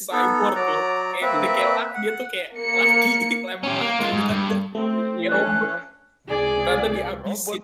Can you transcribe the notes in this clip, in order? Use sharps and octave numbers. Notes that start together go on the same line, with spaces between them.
B3 D#4 A4
F#3 D5 A#5
A#3 C4 B4 E5
F#5
A#3 C#7
C#4 G4
A#3
G#3 F4
G#2
G2
A3 C4
C#4 D4 A4 F#6
C#2 C3 G#4 D5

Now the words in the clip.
Cyborg loh kayak Iya. dia kayak dia tuh kayak laki emang laki banget dah Iya. robot. Parah. ternyata dihabisin